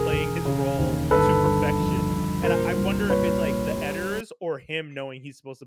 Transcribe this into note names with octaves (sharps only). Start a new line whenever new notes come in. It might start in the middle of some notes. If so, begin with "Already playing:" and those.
Already playing: E1 G#4 A#4
E1
C#3
D#2
G1 A4 B4
G1
F2
G1
A#2 A#4 C5
C2
A#2 B4 C#5
A#2
G3